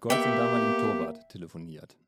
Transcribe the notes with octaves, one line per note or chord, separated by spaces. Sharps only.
A#3 B3 G4 E5 G5